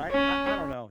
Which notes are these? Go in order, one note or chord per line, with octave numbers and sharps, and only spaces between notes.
C#4